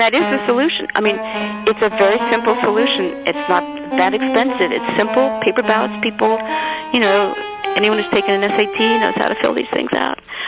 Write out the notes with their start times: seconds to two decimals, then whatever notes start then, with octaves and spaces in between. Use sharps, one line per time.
0.20 G#3
1.05 A3
1.34 G#3
1.91 A3
2.19 A#3
2.48 B3
2.77 C#4
3.34 D4
3.91 C4
4.20 C4
4.48 B3
4.77 A#3
5.06 A3
5.63 G#3
6.20 A3
6.49 D#4
7.06 G#4
7.35 G#4
7.63 G4
7.92 F4
8.21 G4
8.50 G4
8.78 A4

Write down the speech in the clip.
that is the solution. I mean, it's a very simple solution. It's not that expensive. It's simple. Paper ballots. People, you know, anyone who's taken an SAT knows how to fill these things out.